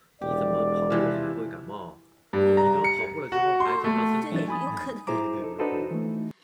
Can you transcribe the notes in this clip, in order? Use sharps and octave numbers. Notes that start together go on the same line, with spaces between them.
E1 G4 D5
C3 E3 F3
G2
A#5
C#7
F#4
C6
A3
E3 F#3 D4 D#4 A6
G#5 B5 D#6
E4 G#4 C5 A#5 D6
D#4 A4
D4 D#4 F#4 A4 B4 C5
E3 A3